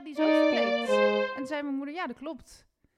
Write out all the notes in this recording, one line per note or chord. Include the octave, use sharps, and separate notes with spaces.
D#4 D5
A#3
G#3 C5